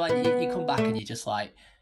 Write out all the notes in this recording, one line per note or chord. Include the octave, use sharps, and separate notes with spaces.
B3
B3
A3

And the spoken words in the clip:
when you, you come back and you're just like,